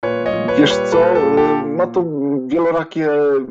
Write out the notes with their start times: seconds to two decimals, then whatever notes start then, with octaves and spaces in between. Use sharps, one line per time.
0.03 A#2 B4 C#5
0.26 C#5 D#5
0.33 A#2
0.48 B4 C#5
0.63 G3
0.70 B4 C#5
0.92 A#2 A4 B4
1.15 G4 A4
1.23 A#2
1.37 G4 A4